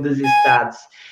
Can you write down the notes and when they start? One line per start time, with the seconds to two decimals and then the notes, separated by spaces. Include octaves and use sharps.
0.24 G#5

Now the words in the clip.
dos estados.